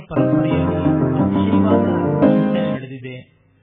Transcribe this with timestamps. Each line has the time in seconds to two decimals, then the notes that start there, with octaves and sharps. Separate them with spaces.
0.16 C3 C4 D#4
0.32 D#3
0.51 F2
0.67 F2
0.85 D#3
1.01 C3
1.19 G2
1.35 G2
1.53 G2
1.70 F3 A#3 D4
1.88 F3
2.04 D3
2.21 D#3 G#3 C4